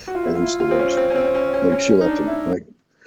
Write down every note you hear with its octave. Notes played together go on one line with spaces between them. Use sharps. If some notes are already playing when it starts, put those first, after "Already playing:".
F#4
F4
E4
F4
E4
F4
C4
C#4
C4
C#4
C4
C#4
C#4
C#4
C#4
D#4
D4
E4